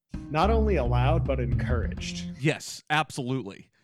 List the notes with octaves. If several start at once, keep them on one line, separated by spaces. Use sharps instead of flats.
D#3
C#2
B1
C2
A2
E2
F3
F3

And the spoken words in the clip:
not only allowed but encouraged. Yes, absolutely.